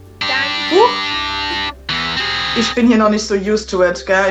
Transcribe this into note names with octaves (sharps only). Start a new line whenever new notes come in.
D4 G4
E2 E3
C4 G#4